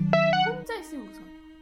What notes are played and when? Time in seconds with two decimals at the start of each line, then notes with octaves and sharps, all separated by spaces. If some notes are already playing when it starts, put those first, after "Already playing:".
Already playing: D#3 F#3
0.13 E5
0.33 F#5